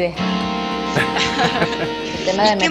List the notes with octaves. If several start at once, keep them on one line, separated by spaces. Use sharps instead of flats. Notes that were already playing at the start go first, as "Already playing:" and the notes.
D#2 F#3 A3 C4 C#4 A#4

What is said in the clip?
de... El tema de ¿Qué